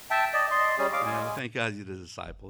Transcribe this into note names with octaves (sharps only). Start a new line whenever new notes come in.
E5 G5 A5
D5 D#5
D5 D#5 C6
G3 C#4 G#4
F5 D6
G#3 G#5